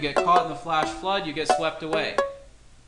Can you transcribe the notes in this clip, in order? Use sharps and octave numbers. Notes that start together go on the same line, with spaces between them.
F#3 E5
B4
E4
D5 E5 F#5
G#3
C#5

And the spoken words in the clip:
get caught in the flash flood, you get swept away.